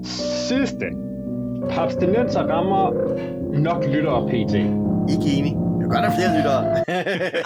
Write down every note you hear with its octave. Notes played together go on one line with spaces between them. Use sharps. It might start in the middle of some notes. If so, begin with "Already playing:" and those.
Already playing: B1
B2 D5
C2
C2
B2
F#2 C#5
C5
G#1 C#5
D5
D3 C#5
D5
C#5
F3
A#4
B4
C5
C3 C#5
C#2
D#3 C5
C#2
G#2
A#1
E3
A#1
A2 F5
F5
A1 E5
F3 E5